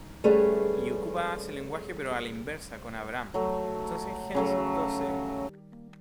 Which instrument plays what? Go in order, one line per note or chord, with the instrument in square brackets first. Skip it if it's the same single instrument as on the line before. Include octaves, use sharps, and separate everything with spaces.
[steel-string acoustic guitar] G3 A3 C#4 G#4 B4
[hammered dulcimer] F#3 A3
C#3 F#3 A3